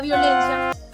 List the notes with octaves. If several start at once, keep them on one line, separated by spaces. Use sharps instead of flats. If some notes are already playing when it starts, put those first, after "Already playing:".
C4 F4 F#5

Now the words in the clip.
violencia.